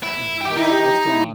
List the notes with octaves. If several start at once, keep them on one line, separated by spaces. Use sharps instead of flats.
E4
G4 G5
D#4 E4 D#5
G4
E4